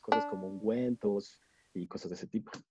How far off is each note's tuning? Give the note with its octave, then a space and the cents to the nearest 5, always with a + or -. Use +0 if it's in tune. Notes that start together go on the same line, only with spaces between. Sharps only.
D4 -15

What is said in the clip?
cosas como ungüentos y cosas de ese tipo.